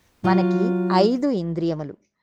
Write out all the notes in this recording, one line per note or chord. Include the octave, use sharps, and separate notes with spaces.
F#3 F4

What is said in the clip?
మనకి ఐదు ఇంద్రియములు.